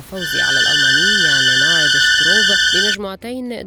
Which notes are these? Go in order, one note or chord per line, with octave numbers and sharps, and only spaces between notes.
F#6 G6 A6